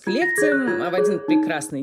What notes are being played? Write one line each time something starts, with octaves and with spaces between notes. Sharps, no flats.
F4 G#6
A#6
G#4 C#5 G#6
F#6
F4 G#6
G#4 C#5
D#4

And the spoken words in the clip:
к лекциям, а в один прекрасный